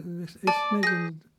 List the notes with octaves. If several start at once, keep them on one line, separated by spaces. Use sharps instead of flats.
D5 A5
G#4 G6 A#6